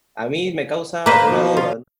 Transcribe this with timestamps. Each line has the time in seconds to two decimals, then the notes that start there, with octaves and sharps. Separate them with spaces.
1.06 A#3 B4 C5
1.29 B2 F3
1.57 F4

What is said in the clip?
a mí me causa una duda.